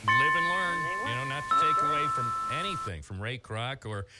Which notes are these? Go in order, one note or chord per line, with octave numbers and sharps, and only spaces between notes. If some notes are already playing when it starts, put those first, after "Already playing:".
C6 A6 C#7
E6